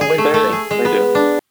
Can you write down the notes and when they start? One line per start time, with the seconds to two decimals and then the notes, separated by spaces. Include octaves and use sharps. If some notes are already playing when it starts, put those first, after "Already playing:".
0.01 G#4
0.18 A3
0.34 A3
0.53 G#4
0.71 G#3
0.85 B3
1.15 D4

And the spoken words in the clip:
a winter They're- thing. They do.